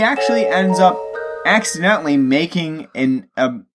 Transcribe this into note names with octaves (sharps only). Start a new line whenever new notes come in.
A4 C#5 F#5 G#5 A#6 E7
D#5 A#5
A#4 D#5 D#6 F#6 G6
A#6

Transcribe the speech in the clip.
actually ends up accidentally making an a